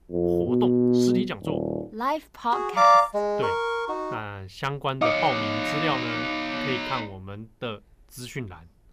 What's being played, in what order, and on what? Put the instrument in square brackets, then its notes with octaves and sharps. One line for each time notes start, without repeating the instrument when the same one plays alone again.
[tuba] F2
B2
D#1
[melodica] F#4 G#4
D5 F5 A#5 D6
G#3
A#4 C#6
D#4 F#4
[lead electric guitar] D#4 C#5 [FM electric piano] D#5 F5 D6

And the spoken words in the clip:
活动，实体讲座，Live Podcast。对，那相关的报名资料呢，可以看我们的资讯栏